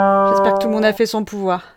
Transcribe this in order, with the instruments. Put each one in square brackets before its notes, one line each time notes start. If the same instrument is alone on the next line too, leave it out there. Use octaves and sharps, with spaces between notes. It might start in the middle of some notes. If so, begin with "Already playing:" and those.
Already playing: [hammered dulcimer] G3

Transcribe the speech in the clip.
J'espère que tout le monde a fait son pouvoir.